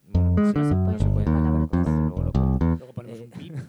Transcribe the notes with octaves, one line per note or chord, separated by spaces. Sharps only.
F2
G#3
D3
F#2
G1
D#2
F2
D#2
E1
C2
E2